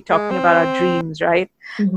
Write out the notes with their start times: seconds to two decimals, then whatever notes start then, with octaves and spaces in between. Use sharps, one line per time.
0.11 G#3
0.31 C4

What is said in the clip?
talking about our dreams right mm-hmm.